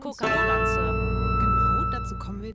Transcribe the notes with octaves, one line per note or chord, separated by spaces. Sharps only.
A#1 F#2 A3 A5 E6